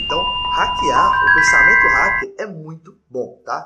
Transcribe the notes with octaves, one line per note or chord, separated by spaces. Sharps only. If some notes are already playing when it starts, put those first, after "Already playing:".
Already playing: F7
B5
B5
B5
B5
B5
C6
G6
G6 G#6
B6
G6 C7
G6
C6
B5